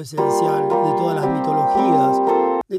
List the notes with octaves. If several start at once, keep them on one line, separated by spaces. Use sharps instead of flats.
G3 A#3 F4
G3 A#3 F4
G3 C4 G4
G3 C4 G4
A#3 F4 A4 C5